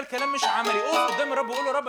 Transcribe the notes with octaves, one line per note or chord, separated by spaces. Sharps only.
C#6
F#5 G5 A5 A#5
G#4 D#5 A5
E4 D5 F#5 D#6
A#4 A#5
A#4 A#5 B5